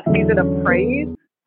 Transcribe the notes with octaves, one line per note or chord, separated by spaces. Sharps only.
E2 D3 F#3 E4 E5
C#4 C#5
B3 B4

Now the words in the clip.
a season of praise,